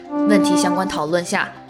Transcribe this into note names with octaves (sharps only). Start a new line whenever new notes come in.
D4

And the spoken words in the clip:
问题相关讨论下，